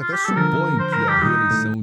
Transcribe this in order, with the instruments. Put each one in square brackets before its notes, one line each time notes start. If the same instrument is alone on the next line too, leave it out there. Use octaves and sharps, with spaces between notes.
[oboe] F4
G4
[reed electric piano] G3 [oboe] A4
[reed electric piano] D3 F3 [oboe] A#4
[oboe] C5
A#4
G4
[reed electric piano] D#3 G3 [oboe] D#4
[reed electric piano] A2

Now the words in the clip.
até supõe que a reeleição